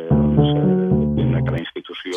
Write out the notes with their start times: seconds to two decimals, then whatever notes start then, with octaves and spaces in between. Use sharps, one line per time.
0.10 D2
0.37 D3
0.63 F#3
0.91 D2
1.17 C3